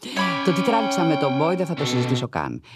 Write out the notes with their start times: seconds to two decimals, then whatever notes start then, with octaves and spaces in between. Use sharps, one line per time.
0.17 C#4 C#5 G5 G#5 B5 D6
1.78 B2 C#4 A4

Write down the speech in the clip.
το τι τράβηξα με τον Μπόι δεν θα το συζητήσω καν.